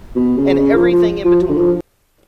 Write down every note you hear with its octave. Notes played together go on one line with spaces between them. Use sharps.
B2
C#3
C#3
F3
F3
F3
F#3
D3
F3